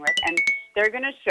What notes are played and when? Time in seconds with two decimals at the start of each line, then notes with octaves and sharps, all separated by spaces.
0.07 B6
0.17 F#7
0.27 E7
0.37 C#7
0.47 C#7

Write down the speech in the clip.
with, and they're going to